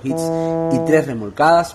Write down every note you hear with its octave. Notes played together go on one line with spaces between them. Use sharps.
E3